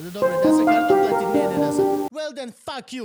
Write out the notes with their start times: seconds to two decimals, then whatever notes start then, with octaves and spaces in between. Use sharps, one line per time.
0.22 C5
0.44 D#4
0.67 F5
0.90 G4
1.12 A#4
1.34 D4
1.57 D4
1.79 G4